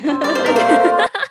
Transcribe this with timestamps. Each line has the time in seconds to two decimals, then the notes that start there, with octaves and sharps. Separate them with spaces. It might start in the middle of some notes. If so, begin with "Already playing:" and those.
0.09 C4
0.24 G3 D5
0.35 A#2 C5
0.46 A#4
0.54 A3 C5
0.70 D4
0.85 F4